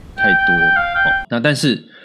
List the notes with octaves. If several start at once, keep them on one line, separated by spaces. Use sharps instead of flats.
G5
G5
G5
F5
G5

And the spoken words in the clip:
太多。哦，那但是